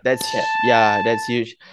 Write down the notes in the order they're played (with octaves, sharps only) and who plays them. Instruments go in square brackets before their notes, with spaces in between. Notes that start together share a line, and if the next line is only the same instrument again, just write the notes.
[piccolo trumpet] A5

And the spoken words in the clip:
That's yeah. yeah, that's huge.